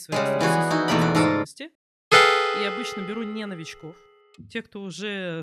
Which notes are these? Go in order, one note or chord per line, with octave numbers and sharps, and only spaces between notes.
C#3 G3 G#3
E3 B3 F#4 G#4
D#4 E4 F#4
E2 B2 A3 A#3 D5 B5
F#4
G#2 F4 A4 A#4
G#4 A4 B4 F5 G5